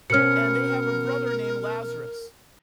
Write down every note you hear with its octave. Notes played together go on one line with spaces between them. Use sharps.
B2 C#4 A#4 F6 C#7